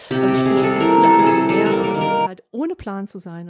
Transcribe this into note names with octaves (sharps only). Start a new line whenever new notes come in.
C3 G4
G4
C3
G#4
G3
A4
E3 A#4
E3 A4
G#4
C3 A4
G3 A4
A#4
A#3
A#4
D#3
A#4